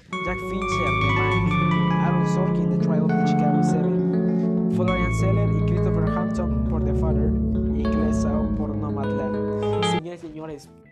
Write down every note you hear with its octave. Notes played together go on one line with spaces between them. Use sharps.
F#3 C#6
G#1
F#3
F#3 D6
G#1 C#6
G#1 D6
G#1 C#6
B5
F#3 A5
F3 C#6
D3 D6
F3
B5
G#3
D3 G#5
G#3
G#3
G#3
F3
D3
A3
A3
A3 F#5
D3
D3
F3
F#3
F#3
C#4
A3
C#4
A3
F#3
A2
A1 C#6
A1
A1
G#3
G#3
G#3
G#3
A1
A3 D5
F#3
C#2
B2
F#3
F#3
C#2
A3
G#1
G#1
F#3
G#2
A3 C#5
A3
G#1
G#2
G#2
G#2
G#2
G#3
G#2 B4
G#2
G#3
G#3
G#3 G#4
A4
F3 G#4